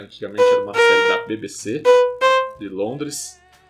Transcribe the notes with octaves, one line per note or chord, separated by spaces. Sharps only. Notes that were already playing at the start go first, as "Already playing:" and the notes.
B4
A#4
B4
C5